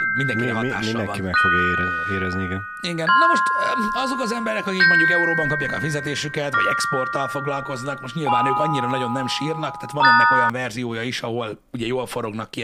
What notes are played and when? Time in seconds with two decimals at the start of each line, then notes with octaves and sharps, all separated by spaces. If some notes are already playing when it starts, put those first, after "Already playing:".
Already playing: E6 G6 C7
1.34 D#6 F#6 A#6 D#7 G7
3.07 C6 F6 G#6
4.80 G6 A#6 C#7
6.53 D6 F6 A#6
8.27 G#5 B5 D#6
10.00 A#5 D#6 F#6 A6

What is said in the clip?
mindenki mi, hatással mi, Mindenki van. meg fogja érezni, igen. Igen, na most azok az emberek, akik mondjuk euróban kapják a fizetésüket, vagy exporttal foglalkoznak, most nyilván ők annyira nagyon nem sírnak, tehát van ennek olyan verziója is, ahol ugye jól forognak ki